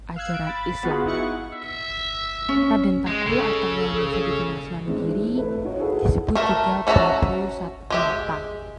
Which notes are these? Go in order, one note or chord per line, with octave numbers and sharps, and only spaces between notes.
F5 E6 F#6 G#6
E6 D7
B5 A6
B3 F4 F#4 G#4
D#4 E4 F#5 C#6
E5
C#4
G#3
C#3 A4
E3 G#3 C4 D4 D#4
A3 B4
D#4 F#4 C#5
E4 G#4 A4 B4 F#5
A3 A#4 E5
C#4 F#4 E5 A5 A#5
G#3 G4 E5